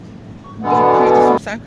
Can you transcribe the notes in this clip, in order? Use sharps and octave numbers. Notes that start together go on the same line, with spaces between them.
B2 D3 E3 B3